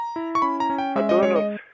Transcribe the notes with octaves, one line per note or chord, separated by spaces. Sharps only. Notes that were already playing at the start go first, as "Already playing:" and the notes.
Already playing: A#5
E4
C#6
C#4 B5
A#5
C#4
G5
G#3 E5
D#5
G#3 C#5
D#5